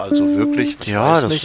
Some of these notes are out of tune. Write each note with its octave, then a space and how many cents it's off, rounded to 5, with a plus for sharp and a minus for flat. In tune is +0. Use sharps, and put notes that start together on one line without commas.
D4 -15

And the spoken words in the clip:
also wirklich, ich Ja, das nicht.